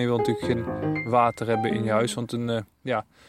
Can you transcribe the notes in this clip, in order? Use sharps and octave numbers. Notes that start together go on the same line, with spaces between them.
G#4
F2
G#1
D#3
C7
G5
G#3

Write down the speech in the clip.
Je wil natuurlijk geen water hebben in je huis. Want een, uh, ja,